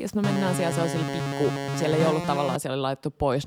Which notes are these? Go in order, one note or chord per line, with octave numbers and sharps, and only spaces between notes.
C#3
F3